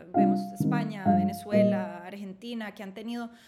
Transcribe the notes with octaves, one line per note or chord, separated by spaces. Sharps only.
C3 G3 D4 F4 F5
D#3 G3 C4
G2 F3 G#3 F5
A#2 G3 A#3 D#5